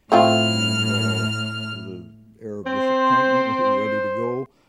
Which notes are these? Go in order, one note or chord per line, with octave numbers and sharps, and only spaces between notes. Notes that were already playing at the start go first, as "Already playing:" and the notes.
A2 A3 C4 F4 F6
C4 C5